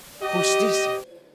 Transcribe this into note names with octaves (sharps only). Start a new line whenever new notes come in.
G4 D#5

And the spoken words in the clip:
justicia.